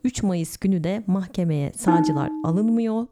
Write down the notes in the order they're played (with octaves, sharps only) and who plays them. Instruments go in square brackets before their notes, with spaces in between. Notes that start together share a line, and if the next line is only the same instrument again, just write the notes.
[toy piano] D#4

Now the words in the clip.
3 Mayıs günü de mahkemeye sağcılar alınmıyor.